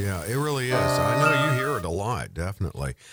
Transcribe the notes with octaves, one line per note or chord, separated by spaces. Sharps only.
C3 D4 D#5
D#6 F6 E7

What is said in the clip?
Yeah, it really is. I know you hear it a lot, definitely.